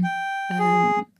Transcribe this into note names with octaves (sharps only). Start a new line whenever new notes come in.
G5
G#4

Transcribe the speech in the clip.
Ehm,